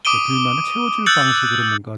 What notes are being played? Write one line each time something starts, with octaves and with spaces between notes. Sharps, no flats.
D6 D#6 D7 D#7 G7
E6 F#6 G6 A6 C#7 F#7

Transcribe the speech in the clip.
불만을 채워줄 방식으로 뭔가